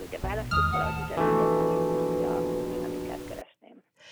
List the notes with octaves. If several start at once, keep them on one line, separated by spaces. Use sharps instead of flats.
A#1 B2
E2 D#3 G#3 D#6 F6
D1 D#3 A3 F#5
A5
A#1 B2 E3 A3